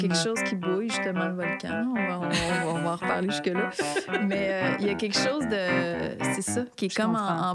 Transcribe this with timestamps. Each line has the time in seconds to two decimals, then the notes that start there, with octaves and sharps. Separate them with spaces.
0.10 E3
0.36 G3 C4
0.63 E3
0.90 G3 C4
1.16 E3
1.43 G3 C4
1.69 E3
1.96 G3 C4
2.23 D3
2.49 F#3 B3
2.75 D3
3.02 F#3 B3
3.29 D3
3.55 F#3 B3
3.81 D3
4.08 F#3 B3
4.35 E2
4.61 C3 D#3 G3 C4
4.88 E2
5.15 C3 D#3 G3 C4
5.41 E2
5.68 C3 D#3 G3 C4
5.94 E2
6.21 C3 D#3 G3 C4
6.48 G#2